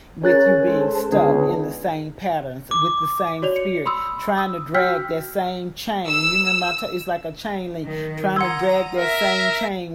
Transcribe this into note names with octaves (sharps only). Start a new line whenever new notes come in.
C#4 G#4 A#4 C#5 F#6 A6
G#3 A4 C5
C#2 D3 B3 D4 G#4
D6
F#4 C#5 D5 F7
C#7
B5 C6 D#6 E6
D#6 E6
F#4 G5 E6 F6 G6 B6
E6
D#3
F#5 A#5 C6 D#6 E6 G#6
A#4 E5